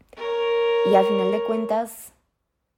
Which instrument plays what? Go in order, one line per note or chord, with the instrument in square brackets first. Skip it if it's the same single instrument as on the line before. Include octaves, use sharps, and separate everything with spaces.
[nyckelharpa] A#4 C#5